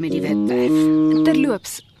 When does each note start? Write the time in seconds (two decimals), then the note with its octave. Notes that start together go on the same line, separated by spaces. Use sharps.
0.09 F#2
0.28 G#2
0.49 B2
0.68 D#3